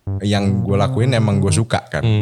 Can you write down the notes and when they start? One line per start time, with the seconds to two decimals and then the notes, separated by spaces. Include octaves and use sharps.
0.07 G2
0.38 G#2
0.49 B2
0.54 A#2
0.69 B2
0.79 C#3
0.85 C3
1.01 A#2
1.17 C3
1.32 C#3
1.48 D#3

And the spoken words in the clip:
yang gue lakuin emang gue suka kan Hmm.